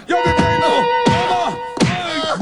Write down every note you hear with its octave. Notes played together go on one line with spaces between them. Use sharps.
B4 A#5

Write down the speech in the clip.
¡Ya te tengo! ¡Toma! ¡Ay!